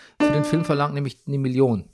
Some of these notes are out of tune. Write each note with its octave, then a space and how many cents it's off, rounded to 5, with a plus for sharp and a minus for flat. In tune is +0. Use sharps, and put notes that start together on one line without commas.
D4 +20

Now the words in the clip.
für den Film verlangt nämlich eine Million.